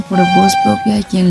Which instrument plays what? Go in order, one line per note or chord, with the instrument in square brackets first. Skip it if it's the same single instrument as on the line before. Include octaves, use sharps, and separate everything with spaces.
[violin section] G5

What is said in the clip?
por voz propia de quien